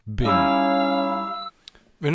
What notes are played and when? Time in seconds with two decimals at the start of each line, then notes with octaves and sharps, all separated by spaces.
0.25 G3 C#4 D#4 E4 F5 E6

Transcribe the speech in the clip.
bin. Wenn